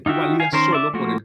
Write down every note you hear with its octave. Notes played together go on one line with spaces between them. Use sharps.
D#4 F4 F#4 E5 G5
F5 G#5
D#3 C#4 A#4 C5
D5 E5
F3 A3 A#3 F#4